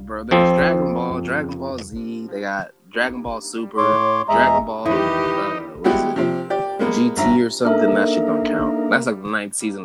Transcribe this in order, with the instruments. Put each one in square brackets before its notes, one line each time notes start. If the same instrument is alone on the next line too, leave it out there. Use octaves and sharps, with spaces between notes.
[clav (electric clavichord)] F2 F3 C4
[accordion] A2 C#5 C6 D6
E2 G#3 D#5 E5 A#5
[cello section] E2 D#3 G4 [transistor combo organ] D#4 [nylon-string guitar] E4 [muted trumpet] B4
[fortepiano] G3 G#3 B3 E4 F#4 G4
C3 F3 C4
G4 D5
G#3 A#3 B3
G#1 G2 E5 A#5
[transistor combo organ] A#3 [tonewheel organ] D4 D#4 A#4 [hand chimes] A4 E5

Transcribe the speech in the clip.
bro, there's Dragon Ball, Dragon Ball Z. They got Dragon Ball Super, Dragon Ball. Uh, what is it? GT or something. That shit don't count. That's like the ninth season